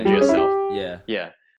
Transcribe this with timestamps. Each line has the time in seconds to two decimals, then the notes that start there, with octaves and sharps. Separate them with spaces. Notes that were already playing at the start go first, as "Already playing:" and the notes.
0.05 G3
0.13 G#4
0.21 C#4
0.29 E4
0.37 G4